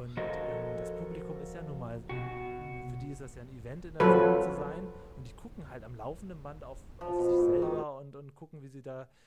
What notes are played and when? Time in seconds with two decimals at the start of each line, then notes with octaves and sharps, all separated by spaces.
0.17 F3 F#4 A4 A#4 C#5 D#5
2.09 B2 F#4
4.00 F3 F#3 A4 B4
7.01 F3
7.19 B2
7.38 G#2
7.62 D#3